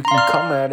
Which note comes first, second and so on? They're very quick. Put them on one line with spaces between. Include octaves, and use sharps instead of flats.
A#5 C6 F5 D5 F6